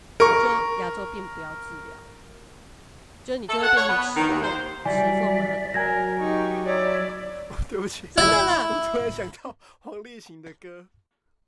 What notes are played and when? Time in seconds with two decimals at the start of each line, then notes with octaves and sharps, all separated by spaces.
0.20 A#4 C#6
3.48 A4
3.63 F#5
3.76 C#5
3.88 B3
4.15 D#3
4.28 D#2
4.42 C5
4.85 E3 F#3 G3 D5 E5 G#5
5.74 F#3 A#4 G#5 G#6 A#6
6.19 D#4 G4 C#6
6.66 E4 C#5 D5 A#5
8.18 E4